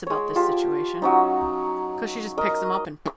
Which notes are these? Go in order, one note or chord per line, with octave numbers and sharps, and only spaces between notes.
G#3 C#5
F4 G4 A5
F#3 C#4 D#4
A#4 D#5